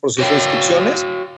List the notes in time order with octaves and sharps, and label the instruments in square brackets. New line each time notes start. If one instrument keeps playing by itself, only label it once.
[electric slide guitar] F#4 G4 C#5 D5 F5 G5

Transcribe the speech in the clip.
proceso de inscripciones.